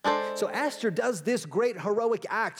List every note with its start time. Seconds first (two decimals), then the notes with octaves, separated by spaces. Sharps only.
0.04 G#3 D4 A4 C5